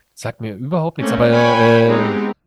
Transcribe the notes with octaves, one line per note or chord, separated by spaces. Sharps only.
A3 A#3 C4 C#4
C#5 G5 G#5 B5
G#3 B3 C4 D#4 G4